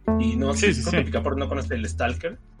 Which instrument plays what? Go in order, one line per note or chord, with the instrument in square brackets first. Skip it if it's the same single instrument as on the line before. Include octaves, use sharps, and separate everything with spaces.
[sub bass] E2 [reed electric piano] A3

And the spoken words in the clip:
Y no sé, Sí, sí, creo sí. que Picaporte no conoce el Stalker,